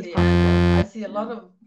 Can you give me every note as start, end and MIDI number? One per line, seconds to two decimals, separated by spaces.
0.17 0.82 41